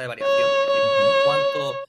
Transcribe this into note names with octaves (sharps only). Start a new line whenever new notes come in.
C#5
C#5